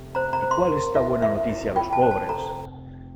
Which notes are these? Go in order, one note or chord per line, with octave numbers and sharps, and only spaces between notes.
C5 A#5
A#5
C5
C6
A#4
E4 E5
E4 E5
E4
F4 G5
A5
C5
A5
A4 A#5